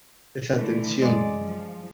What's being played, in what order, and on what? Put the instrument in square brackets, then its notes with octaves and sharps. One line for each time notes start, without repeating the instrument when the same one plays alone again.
[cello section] D3 E3 A3
[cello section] F#2 C3 [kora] G#3 D5
[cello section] F3